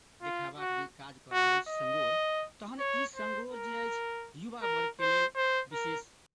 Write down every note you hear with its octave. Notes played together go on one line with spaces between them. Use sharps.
F4
F#4
F#4
D#5
C#5
C5
A#4
A#4
C5
C5
A#4